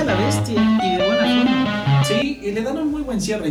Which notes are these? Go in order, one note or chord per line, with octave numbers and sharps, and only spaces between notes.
G#2
A3
F#5
D5
B3
C4
G#3
C#3
D5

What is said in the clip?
a la bestia y de buena forma, o sea. Sí, y le dan un muy buen cierre.